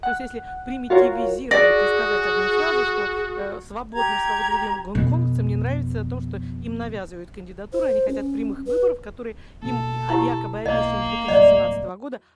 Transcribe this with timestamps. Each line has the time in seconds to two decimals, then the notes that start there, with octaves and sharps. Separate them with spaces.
0.03 F#5
0.90 F4 F#4 A#4 C#5
1.51 F#4 G#4 D5 A#6
3.94 G4 A#5 G#6
4.95 F2 B2
7.73 C5
8.09 C#4
8.67 B4
9.62 B2 A#3 A4
10.10 E4 G4
10.66 B1 A#3 D#5
11.28 D1 C2 F#3 D5 D#5